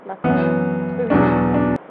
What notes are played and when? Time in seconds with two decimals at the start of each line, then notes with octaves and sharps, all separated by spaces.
0.24 F#2 E3 B3
1.10 E2 B2 F#3 D4
1.54 D4